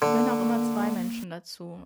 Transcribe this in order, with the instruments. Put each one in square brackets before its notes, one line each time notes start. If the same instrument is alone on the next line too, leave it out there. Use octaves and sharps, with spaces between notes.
[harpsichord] D3 [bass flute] A#3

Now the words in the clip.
Es gehören auch immer zwei Menschen dazu.